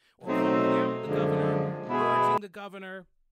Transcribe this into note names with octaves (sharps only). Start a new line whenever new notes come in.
B2 F#3 A3 C4 D#4
F#2 D3 F3 G#3
B2 G#3 B3 E4 G#4